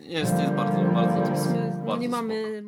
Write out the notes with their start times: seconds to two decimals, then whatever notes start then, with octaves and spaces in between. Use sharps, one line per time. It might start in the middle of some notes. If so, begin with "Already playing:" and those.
0.18 D3 F3 G3 A#3